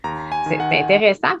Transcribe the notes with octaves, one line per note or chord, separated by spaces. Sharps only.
D#2 A#5
G#5
D#3
F#5